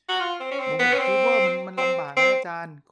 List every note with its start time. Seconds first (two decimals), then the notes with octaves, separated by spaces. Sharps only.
0.09 F#4
0.20 F4
0.40 C4
0.51 C#4
0.59 C4
0.79 B3
0.93 C#4
0.99 C4
1.77 C4
2.17 C4